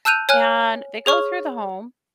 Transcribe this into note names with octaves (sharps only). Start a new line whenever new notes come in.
A5 E6 F#6 G6 D#7 F7
C#5 G#5 F6 F#6
G#4 C#5 C#6 F6